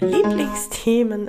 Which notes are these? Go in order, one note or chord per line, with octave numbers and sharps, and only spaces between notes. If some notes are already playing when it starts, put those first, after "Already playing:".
F#3
G#4
G#3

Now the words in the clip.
Lieblingsthemen